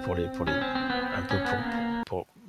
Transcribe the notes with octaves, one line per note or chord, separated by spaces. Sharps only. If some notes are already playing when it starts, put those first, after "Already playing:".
Already playing: C4
C#4
C4
C4
B3
C4
C#4
B3
A#3